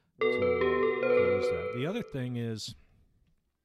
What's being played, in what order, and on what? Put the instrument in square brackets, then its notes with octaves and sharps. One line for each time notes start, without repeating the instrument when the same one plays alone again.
[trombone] B2 [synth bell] A4
[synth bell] B4
[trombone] B2 [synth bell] G4
[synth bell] A4
[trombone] B2 [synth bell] C5
[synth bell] B4
A4
B4
B4